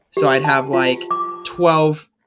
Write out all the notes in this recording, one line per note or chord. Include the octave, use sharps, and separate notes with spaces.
G4
A5
F4
D6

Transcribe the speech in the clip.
So I'd have like 12